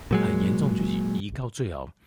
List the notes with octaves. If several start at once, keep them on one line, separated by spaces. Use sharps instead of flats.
A#2 F#3 G#3